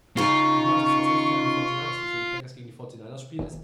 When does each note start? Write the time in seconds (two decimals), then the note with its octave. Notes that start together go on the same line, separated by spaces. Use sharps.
0.17 C#3 D#4 F4 C#6